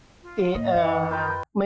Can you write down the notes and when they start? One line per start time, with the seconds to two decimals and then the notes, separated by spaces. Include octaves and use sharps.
0.22 F4
0.55 A2 A#3 D#5
0.74 F#2 E3 F#5
1.11 F4 A#4 B4 G5 G6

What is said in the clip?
e, uh, ma